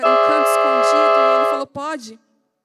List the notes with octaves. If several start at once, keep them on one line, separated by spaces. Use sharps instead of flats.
G#4 C5 D5 E5